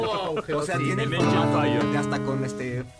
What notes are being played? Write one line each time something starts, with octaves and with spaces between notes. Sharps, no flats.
C3 D#6
A2 D4 A4
G#3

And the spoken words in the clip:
Wow, o sea, tiene el formato de- hasta con este